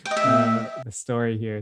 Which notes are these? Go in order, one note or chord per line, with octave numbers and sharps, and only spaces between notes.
G5
D#5
E5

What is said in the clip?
uh the story here.